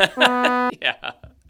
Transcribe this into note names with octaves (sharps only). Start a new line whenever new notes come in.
B3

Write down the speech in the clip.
yeah,